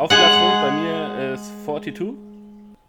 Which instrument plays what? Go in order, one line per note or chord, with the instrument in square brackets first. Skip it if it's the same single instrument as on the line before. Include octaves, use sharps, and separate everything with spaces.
[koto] G#3 G#4 F#5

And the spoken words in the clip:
Auf Platz 5 bei mir ist 42.